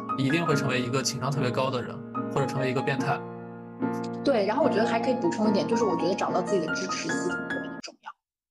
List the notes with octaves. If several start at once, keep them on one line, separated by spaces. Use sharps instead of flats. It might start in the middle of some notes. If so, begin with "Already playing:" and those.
Already playing: A#2 G#3 C#6
D#6
G#6
D#6
A#2 G#3 F6
A#2 G#3
A#2 G#3 D#6
G#5
D#5
G#5
A#2 F3 A#3
A#2 F3 A#3
A#2 F3 A#3 F5
G#5
G#5
A#5
A#2 F3 A#3 A#5
A#5
C#6
A#5
G#5
C#3 F3 A#3
D#5
F6
D#6
C#3 F3 A#3 G#6
F6
G#6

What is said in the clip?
一定会成为一个情商特别高的人，或者成为一个变态。对，然后我觉得还可以补充一点，就是我觉得找到自己的支持系统特别的重要。